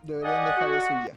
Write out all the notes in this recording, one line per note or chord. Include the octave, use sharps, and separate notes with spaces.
G4 A4 D5 D#5 F#5 G#5
F#4